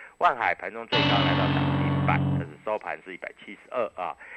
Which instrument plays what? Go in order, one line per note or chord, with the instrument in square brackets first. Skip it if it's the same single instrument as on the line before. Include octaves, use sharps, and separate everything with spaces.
[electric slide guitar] F#2 C#3 D4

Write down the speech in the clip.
万海盘中最高来到涨停板，但是收盘是一百七十二啊，